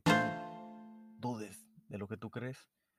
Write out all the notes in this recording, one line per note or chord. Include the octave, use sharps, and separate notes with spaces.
E3 A3 D4 F4 C5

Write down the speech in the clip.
tú dudes de lo que tú crees,